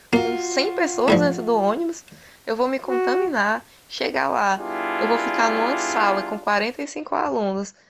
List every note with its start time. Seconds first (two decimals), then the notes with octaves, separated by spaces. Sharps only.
0.13 A#3 F4 F#4
1.08 F3 G3 A3
2.87 F#4
4.59 G3 B3 D4 E4 F4 G#4